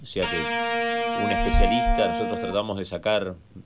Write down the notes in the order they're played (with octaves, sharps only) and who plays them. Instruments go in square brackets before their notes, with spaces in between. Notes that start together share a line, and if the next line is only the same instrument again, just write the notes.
[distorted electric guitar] A#3 A#4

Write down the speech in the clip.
O sea que un especialista, nosotros tratamos de sacar